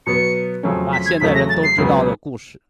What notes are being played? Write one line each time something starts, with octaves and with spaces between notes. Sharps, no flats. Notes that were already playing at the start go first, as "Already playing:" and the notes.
B2 F#3 B3 C#7
F2 C#3 F#3 A3 C#4
B6
G#6
E2 C#3 F#3 A3 B6
A#6
A6
C7
C#2 C#3 F#3 B3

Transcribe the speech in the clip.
是吧？现在人都知道的故事，